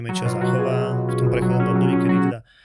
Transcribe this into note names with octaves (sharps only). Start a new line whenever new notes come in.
F#3 F#4
B2 F4
F#3 F#4
B2 G#4
B2
B2
C#4
B2
F#3
C#4
F#3
C#4
F#3 F#4